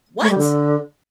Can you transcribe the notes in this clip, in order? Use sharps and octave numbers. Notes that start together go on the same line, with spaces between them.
A3
G3
D3